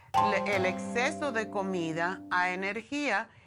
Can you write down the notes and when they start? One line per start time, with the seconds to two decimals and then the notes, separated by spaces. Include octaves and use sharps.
0.14 F3 G3 G5 A5 C6
0.52 G2 C4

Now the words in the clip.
el exceso de comida a energía